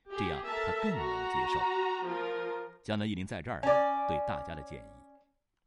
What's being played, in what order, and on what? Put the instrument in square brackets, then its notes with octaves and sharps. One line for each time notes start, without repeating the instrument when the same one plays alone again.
[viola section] G4 G#4
A4 A#4 E5 A5
F#4 A#5
F3 F4 A#4
[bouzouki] C#4 D5